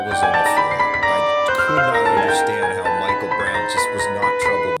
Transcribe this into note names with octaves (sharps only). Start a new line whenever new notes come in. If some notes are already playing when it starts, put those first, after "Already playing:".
Already playing: F#5 F#6 G6
D5 G5 G6
G#5 G#6
A5 A6
A#5 A#6
B5 B6
C7
B5 B6
B6
D5 A#5 A#6
C5 F#6
F6
E6
F5 F6
A#4 A#5 A#6
A5 A6
G#5 G#6
G5 G6
G#5 G#6
B4 A5 A6
B5 B6
C5 B5 B6
G#6
A6
A#5 A#6
B4 B5 B6
A#5 A#6
B4 B5 B6
C7
B5 B6